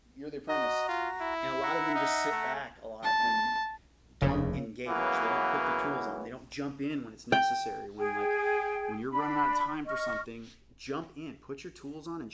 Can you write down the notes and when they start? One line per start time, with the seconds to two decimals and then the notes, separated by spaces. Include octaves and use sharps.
0.49 F#4 D#5 A#5
0.89 F4
1.21 E4
1.63 E5 F#5 A#5
1.95 D#4
2.32 A3
3.03 A5
4.22 F1 D#2 C#3
4.88 C#3 E3 F#3 A#3 B3
7.32 G5
7.97 G#4 G5
9.11 D4 B5
9.86 D#5 C#6 F6